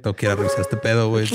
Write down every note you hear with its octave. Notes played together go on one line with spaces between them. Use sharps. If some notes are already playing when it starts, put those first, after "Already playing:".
C5
G4
G#4
C#5